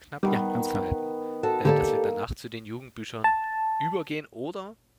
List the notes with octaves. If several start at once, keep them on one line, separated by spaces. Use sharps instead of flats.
D#3 G3 B3 B4
F#4 A4 A5
D3 A#3 G4 A4 D5
A5